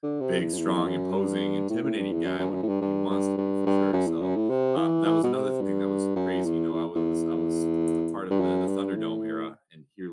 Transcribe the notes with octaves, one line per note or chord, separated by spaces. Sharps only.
D3
C3
E2
F#2
E2
E2
F#2
G2
A2
A2
G2
E2
F#2
F#2
G2
F#2
A2
G2
G2
G2
G2
G2
F#2
E2
F#2
A2
C3
E3
E3
B2
C3
G2
F#2
E2
E2
E2
G2
F#2
G2
A2